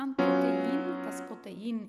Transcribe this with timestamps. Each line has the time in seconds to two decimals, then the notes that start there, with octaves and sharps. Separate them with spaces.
0.18 F#3 B3 C#4 F4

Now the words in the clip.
an Protein. Das Protein